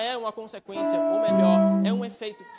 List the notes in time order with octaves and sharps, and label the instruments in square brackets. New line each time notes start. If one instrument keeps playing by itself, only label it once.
[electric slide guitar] D4 D5 [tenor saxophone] E4
[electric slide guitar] G3 G#3 C#4